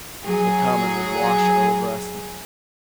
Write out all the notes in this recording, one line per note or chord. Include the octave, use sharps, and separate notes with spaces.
F#3 G#4